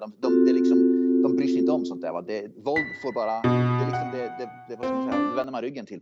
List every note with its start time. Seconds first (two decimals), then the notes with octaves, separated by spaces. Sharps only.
0.23 C4 F4 F#4 A4
2.76 B6
3.44 B2
3.93 F#5
4.83 C4
5.12 D4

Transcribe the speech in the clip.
De, de, det liksom, de bryr sig inte om sånt där. Va? Det, våld får bara det är liksom det, det, det, vad ska man säga, det vänder man ryggen till.